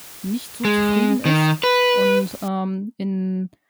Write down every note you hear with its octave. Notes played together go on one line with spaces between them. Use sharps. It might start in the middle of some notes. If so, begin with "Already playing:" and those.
G#3
D#3
B4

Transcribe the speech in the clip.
nicht so zufrieden ist und, ähm, in